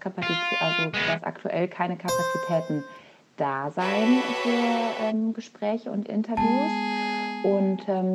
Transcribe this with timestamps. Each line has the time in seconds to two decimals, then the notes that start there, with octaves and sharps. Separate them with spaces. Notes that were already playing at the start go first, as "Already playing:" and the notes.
0.23 F4
0.94 G#3 B3
2.08 C5
3.81 F#4 G4 A4 B4 C#5 E5
6.37 G#3 B3 G#4 A5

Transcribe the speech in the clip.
Kapazität, also dass aktuell keine Kapazitäten da seien für ähm, Gespräche und Interviews. Und ähm,